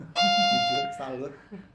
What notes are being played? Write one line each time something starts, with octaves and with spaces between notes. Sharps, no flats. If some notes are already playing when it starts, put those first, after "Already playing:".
F5